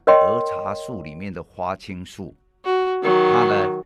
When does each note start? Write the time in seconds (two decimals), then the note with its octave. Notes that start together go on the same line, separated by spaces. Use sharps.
0.07 A#4 C#5 D#5 G5 C6
2.65 F#4
3.03 D#3 F#3